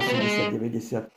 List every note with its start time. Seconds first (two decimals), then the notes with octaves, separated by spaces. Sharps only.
0.01 G4
0.07 B3
0.14 C4
0.20 G#3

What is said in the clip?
80-90.